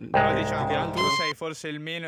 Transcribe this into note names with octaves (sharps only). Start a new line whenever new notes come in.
C2 G#2 G#3 G5
C6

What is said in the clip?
Però più, diciamo, più altro... tu sei forse il meno...